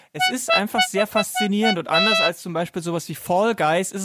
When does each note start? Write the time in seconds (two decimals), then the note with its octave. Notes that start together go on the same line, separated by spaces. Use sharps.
0.19 F#5
0.48 E5
0.77 F#5
0.96 E5
1.15 E5
1.35 F#5
1.63 F#5
1.92 E5